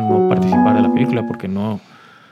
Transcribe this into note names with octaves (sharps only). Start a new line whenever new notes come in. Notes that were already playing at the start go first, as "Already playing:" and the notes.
Already playing: F#5
F#3
F#2
B3 G#5
A#2